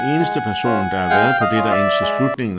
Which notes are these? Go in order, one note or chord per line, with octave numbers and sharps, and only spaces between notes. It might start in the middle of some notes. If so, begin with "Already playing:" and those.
Already playing: F#5 G#5
G#3
C#4 F4
G#3 F5 G5
D#5 F5
C#4 F4
D5 E5
G#3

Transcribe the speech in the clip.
eneste person, der har været på det, der indtil slutningen